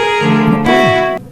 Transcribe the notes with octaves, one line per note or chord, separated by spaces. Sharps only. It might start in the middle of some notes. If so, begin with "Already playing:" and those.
Already playing: G#4 A#4
D3 F3 A3
E4 F#4